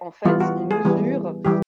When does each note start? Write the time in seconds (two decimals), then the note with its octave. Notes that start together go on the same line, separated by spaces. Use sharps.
0.25 E3 G3 B3 F4
0.40 F#4
0.71 G#4
0.85 E3 G3 B3
1.45 E3 G3 G4